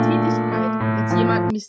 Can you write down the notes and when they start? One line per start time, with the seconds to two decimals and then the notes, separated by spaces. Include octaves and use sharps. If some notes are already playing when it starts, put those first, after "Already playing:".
Already playing: A#2 A3 D4
0.22 A4
0.52 A3
0.80 A2
1.11 F3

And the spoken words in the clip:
Tätigkeit jetzt jemand mich